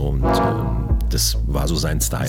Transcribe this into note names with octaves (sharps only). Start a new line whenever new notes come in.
F#2 E3 A#3